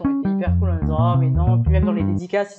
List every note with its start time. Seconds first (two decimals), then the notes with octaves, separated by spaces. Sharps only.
0.05 C#4
0.25 G3
0.47 F2
0.82 D2
0.98 A#2
1.14 C3
1.35 D#2
1.47 A#2
1.66 D#2
1.83 G#3
2.00 G2